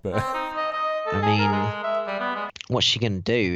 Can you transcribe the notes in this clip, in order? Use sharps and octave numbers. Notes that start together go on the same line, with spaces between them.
C4
D#4
D#5
D#5
A4
G#4
A#4
G#3
E5
G3
B3
G#3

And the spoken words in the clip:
but I mean, what's she gonna do?